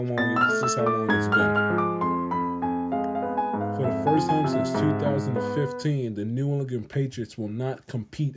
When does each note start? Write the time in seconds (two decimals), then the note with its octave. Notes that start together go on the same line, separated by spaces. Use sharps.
0.18 B2 A6
0.36 E6
0.41 F6
0.48 A3
0.63 E6
0.79 A3
0.86 D6
1.09 G#2 G#6
1.32 F6
1.39 G#3
1.56 F6
1.70 F3
1.78 D6
2.01 F2 C6
2.31 F2 B5
2.62 F2 G#5
2.92 G#3 F5
3.15 F5
3.22 B3
3.37 G#5
3.53 G#2
3.61 F5
3.83 F2 E5
4.07 G#5
4.14 F3
4.29 G#5
4.44 C3
4.53 E5
4.75 G#2
5.06 G#2
5.36 B3